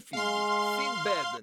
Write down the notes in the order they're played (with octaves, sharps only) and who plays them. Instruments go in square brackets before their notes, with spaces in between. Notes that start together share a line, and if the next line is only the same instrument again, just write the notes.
[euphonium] G#3 [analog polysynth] F5 C6